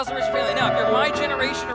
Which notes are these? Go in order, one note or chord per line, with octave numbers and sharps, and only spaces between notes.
C#2 F#5
E5
C#2 C#5
D5
B2 F#5
E5
D5
A3 E5
E2
E2